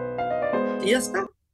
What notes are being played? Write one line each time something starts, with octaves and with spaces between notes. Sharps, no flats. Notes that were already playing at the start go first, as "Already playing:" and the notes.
Already playing: B1 B2 B3 B4 C5
F5
D#5
D5
G#3 B3 C5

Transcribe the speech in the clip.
Y ya está.